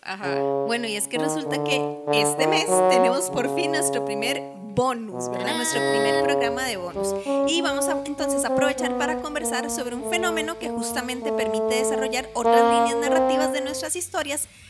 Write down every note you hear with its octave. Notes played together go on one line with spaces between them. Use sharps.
C#3
D#3
D3
D3
D#3
F#3
C#3
B2
C#3
G3
C#4
C#4
C#4
C4
B3
A#3
A3
A#3
A3
A#3
C4